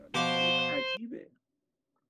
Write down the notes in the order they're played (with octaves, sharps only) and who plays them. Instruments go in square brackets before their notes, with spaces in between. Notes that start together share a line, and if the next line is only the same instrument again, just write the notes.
[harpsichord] B2 F3 D6 [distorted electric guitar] C5